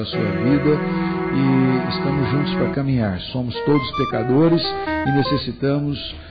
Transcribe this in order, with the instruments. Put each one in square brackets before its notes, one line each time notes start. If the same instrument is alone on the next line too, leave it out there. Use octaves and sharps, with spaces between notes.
[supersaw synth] E3 F#3 C7
[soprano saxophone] A#4
C6
D6
F#4
D#5
G4
D#4
G5
C5